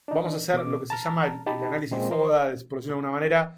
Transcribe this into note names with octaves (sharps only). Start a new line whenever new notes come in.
D4 D#4
B2 D6
A5 A#5 F6
D#4 G4 A5 B5
A#2 G#3 C4
A#4 C5 D#5 C6